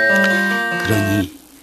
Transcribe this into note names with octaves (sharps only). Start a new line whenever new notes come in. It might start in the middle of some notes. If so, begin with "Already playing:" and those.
Already playing: A2 G6 A#6
G3
F4
A#3
F3
A3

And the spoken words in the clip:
그러니